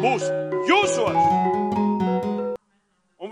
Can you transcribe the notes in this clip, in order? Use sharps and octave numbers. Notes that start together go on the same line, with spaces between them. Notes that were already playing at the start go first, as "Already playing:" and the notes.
Already playing: D#3 F#4
C#5
F#4
E3 C#5
E3
G#5
E3
F#3
F#4
G#3
A#3
G#3 A#5
F#3
B4
G#3
B4